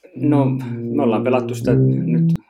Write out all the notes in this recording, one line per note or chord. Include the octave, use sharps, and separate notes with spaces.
C3
A#2
C2
E3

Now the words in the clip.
No, me ollaan pelattu sitä nyt